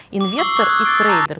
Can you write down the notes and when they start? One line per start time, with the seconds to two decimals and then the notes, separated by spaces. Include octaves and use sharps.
0.21 D6
0.38 C#6 E6 C7 F#7 G7
0.56 C#6 D6 E6 F#6 G#6
0.69 D#6
0.85 D6 E6 A6 C7 D7 G7
1.08 A5 A#5 D6 G6 A#6